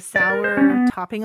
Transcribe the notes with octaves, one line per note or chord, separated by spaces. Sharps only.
D5
A#4
C5
C#4
B3